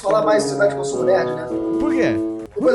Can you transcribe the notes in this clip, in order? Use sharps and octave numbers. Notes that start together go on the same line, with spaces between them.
D#3
D3
C#3
B2
A2